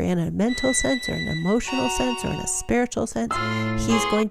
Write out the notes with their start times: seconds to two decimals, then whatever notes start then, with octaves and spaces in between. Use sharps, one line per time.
0.49 B6
1.66 F#4 A#5
3.31 A2 F4 C6 E6
3.89 B3 G#4 C6 C#6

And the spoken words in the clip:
in a mental sense, or an emotional sense, or in a spiritual sense. He's going